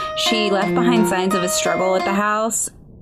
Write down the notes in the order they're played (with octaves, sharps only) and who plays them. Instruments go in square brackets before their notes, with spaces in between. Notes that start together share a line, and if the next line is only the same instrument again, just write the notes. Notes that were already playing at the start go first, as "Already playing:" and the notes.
Already playing: [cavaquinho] D#5
F4
[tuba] F3 [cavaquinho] F4
[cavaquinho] A#4
D#5
F4
F4